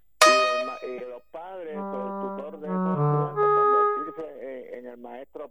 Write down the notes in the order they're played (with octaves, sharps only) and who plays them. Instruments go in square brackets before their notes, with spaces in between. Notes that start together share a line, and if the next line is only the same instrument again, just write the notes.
[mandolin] D#5
[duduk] G3
F#3
D3
G#4